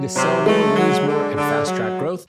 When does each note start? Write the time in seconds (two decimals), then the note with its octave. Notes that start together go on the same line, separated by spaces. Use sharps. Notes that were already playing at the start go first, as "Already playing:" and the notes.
Already playing: F#3
0.16 C3 F#3
0.46 G#3 A3
0.76 F#3
1.06 D3
1.37 D3
1.66 F#3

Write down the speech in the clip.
to sell more, raise more, and fast track growth.